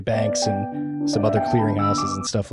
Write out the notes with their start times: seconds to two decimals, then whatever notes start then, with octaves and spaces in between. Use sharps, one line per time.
0.13 B3 D5
0.42 B3 G5
0.72 D3
1.00 D4
1.13 D5
1.24 E5
1.30 B3
1.37 G5
1.48 A5
1.59 D3 B5
1.79 E6
1.88 B3
1.98 D6